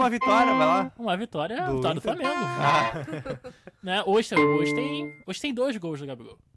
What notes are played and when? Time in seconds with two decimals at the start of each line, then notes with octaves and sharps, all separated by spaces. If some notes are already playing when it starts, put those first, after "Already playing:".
0.22 C4 C6
2.24 F4
2.63 A2
4.36 D3 A4 C6 C7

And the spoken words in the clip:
uma vitória, vai lá. uma vitória, Do a vitória do. Flamengo. Ah. Né? Hoje, hoje, tem, hoje tem dois gols do Gabigol.